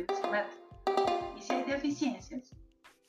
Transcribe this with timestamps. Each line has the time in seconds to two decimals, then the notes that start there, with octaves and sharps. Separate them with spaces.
0.09 G4
0.24 F4
0.87 G4
0.97 G4
1.07 F4
1.50 F4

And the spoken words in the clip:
enzimático. Y si hay deficiencias,